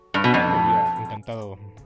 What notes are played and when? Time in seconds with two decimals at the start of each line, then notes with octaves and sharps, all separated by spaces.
0.14 G2
0.24 B2
0.34 F2